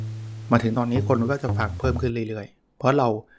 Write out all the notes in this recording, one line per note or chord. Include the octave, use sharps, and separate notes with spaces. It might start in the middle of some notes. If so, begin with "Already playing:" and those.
Already playing: A2
G#2
G#2
F#2
F2
E2